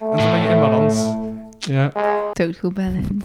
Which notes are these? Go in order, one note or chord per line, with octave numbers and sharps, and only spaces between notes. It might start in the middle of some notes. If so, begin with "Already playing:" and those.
Already playing: A3
A2
G#3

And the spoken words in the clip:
En zo ben je in balans. Ja, Total balance.